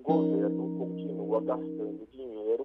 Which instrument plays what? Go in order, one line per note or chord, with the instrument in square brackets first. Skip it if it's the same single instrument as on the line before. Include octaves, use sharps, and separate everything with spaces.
[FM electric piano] F3 C#4 D#4 A#4